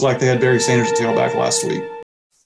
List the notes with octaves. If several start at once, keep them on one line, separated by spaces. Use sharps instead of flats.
A#4 A5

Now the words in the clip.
like they had Barry Sanders at tailback last week.